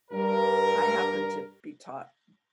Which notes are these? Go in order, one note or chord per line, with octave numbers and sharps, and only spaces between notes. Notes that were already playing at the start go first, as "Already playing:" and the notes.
G2 A#4